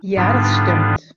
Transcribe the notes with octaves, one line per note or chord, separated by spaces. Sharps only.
G#2 D3 G3 B3 D4 F4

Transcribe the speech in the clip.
Ja, das stimmt.